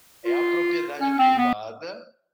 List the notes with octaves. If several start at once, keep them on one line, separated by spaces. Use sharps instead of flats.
F4
C#4
C4
B3